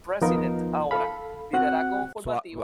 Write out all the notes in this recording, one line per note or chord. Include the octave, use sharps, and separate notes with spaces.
D#2 F3 B3 D#4 F4 A#4
A4 F5 B5
C4 F#4 F#5 F#6